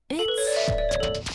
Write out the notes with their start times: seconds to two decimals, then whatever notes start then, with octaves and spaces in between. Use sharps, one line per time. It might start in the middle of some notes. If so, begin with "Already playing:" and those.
0.19 A4
0.28 B4
0.38 C#5
0.47 D5
0.56 E5
0.67 D5
0.78 D5
0.89 C#5
1.00 A4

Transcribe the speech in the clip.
It's